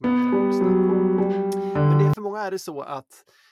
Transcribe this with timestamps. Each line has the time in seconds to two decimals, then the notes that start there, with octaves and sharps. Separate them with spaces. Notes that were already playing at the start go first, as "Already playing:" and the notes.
0.04 B3
0.32 G3
0.61 F#3
0.89 G3
1.18 G3
1.75 D3